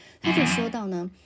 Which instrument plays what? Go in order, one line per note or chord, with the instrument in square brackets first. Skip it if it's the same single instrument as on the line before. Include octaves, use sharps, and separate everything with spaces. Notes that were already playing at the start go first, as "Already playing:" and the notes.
[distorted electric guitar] F#2
E2
F#2